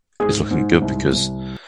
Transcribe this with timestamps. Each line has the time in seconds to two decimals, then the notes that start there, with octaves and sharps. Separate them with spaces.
0.20 G#2 G#4
0.51 G#2
0.82 C2
1.13 C2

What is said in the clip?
is looking good because,